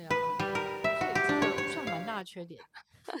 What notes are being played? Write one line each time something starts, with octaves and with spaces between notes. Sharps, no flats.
B4
G3
A#4
E5
F#4
G4
D4
C#5
C#5
F5